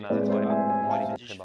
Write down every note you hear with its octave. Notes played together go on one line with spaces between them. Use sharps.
A2 G#3 C4 E4 B4 D5
C5 E5
E5 G#5
E5 G#5
F5 A5